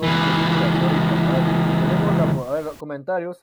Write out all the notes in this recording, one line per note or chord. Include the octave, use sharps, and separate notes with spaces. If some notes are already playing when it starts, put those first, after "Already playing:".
C#2 E3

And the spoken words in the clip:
dos posturas ahorita. A ver, tenemos la, a ver, comentarios,